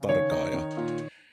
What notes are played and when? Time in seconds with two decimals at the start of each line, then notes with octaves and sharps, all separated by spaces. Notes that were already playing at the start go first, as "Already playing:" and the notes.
Already playing: C#3
0.09 D#3 C#5
0.31 D#4
0.54 D#3
0.77 A#2